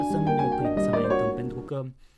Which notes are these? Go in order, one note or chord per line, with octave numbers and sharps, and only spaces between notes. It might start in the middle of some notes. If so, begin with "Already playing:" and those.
Already playing: D4 F#4 G#5
G3
A#3 G5
F#4 G#5
G5
D4 D#5
G3 D#5
A#3 D5
C5
F#4 C#5